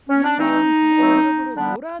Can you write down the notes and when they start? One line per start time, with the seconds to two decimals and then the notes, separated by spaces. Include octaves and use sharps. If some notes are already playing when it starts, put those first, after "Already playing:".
0.09 C#4
0.24 D4
0.38 G2 E3 A3 C4 D#4
0.97 C#2 B2 F#3 A3 C4
1.55 D3 G3 B3 D4